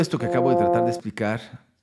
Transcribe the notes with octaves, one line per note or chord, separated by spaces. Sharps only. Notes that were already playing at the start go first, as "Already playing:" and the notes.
F3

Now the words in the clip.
esto que acabo de tratar de explicar,